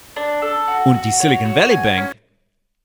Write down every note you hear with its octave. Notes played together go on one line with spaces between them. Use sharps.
D4
A4
F#4
F#4
C#5
F#4
G#5
C#4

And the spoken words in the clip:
Und die Silicon Valley Bank